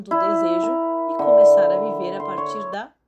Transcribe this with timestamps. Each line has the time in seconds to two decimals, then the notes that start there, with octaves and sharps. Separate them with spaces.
0.11 E4
0.63 A#4
1.19 D3
2.20 C6
2.38 C#5